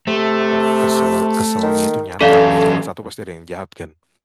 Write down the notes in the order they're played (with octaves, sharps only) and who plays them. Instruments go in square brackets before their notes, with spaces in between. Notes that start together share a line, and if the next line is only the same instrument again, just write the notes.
[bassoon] C3 [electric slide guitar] A3
[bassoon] D#3
[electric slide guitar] E3 F#3 C#4 [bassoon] A3 [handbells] A4 D5 F5